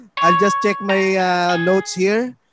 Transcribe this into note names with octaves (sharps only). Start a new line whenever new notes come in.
C#5
A#5
A5
G#4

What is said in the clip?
I'll just check my uh, notes here.